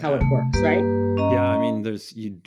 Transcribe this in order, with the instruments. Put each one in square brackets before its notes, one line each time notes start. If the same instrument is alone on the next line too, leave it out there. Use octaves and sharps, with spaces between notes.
[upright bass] C3 D#3 [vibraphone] A3
[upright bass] G2 [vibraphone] A#3 G4 B4
[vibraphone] C#4 D#5 A#5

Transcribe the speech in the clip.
how it works, right? Yeah, I mean, there's you.